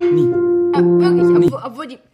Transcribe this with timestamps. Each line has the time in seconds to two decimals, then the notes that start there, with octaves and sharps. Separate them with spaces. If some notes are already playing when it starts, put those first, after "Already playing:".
Already playing: F4
0.32 F4
0.75 F3
1.18 F4